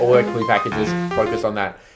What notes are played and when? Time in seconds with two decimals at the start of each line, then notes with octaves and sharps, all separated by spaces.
0.13 G#3
0.27 F4
0.42 C6
0.57 D#6
0.72 D2
0.87 F3
1.11 G4
1.26 F4